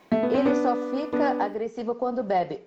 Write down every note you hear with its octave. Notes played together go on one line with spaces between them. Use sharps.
A3
B3
C4
B3 D4
B3 D4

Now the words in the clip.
Ele só fica agressivo quando bebe.